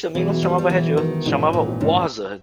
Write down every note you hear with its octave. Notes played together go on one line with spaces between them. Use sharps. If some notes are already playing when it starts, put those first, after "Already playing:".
B1 B2 E3 G#3 B3
G3
G3
B1 B2 E3 G#3 B3
D#3
A#1 G#2 B2 E3 A#3 C#4
A#2
G#2 E3 A#3 C#4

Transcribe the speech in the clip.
também não se chamava Red Earth, se chamava Warzard.